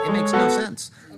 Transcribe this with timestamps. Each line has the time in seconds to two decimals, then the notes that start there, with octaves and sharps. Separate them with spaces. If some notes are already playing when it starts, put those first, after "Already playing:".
Already playing: A4 C#5
0.08 G#3
0.33 B3 F#4 A4